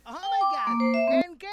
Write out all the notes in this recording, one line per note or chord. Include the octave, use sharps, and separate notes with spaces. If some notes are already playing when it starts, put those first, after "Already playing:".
G5
D6
D6
A#3
C5
E5
C4